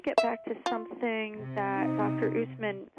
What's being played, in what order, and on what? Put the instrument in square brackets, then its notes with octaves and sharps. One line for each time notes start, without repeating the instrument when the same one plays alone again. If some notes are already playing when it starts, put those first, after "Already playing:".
[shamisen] E5
F4
[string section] C3
[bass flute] D#4